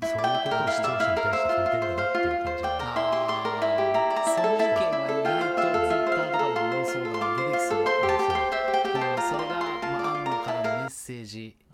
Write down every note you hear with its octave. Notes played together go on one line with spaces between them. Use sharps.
E4
D5
G5
E4
G5
A#4
E4 F5
D5 E5
E4 F5
A#4 F5
C5 E5
F4
F4
C5
C5 F5
F4
F4
C5
D5 G5
A#4 A#5
E4 C6
G4 C6
D5 C6
A#4
E4
G4
E4 A#5
D5
A#5
E4
A5
A4
E4 A5
D5
E4
A4
F4 G5
C5 F5
F4 E5
A4 F5
F4 E5
C5
F5
F4
A#5
A4
F4 C6
C5
F4
A4
C6
F4 D6
C5
F4
A4
C5 C6
G4
A5
G4
G5
C5
C5 E5
G4
G5
G4 G5
A5
C5
F4 A#5
D5
C6
F4
C6
A#4
F4 A5
D5
D6
F4
A#5
A#4
E4 A5
A#4 F5